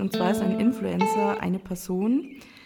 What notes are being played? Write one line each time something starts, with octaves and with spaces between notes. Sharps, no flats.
A3
A4